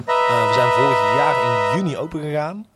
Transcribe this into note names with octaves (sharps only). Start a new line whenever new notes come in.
B4 D#5 E5 A#5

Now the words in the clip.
We zijn vorig jaar in juni open gegaan.